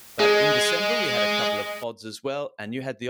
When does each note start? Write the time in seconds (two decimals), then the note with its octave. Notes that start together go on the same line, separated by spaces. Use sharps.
0.20 G#3 G#4 D#5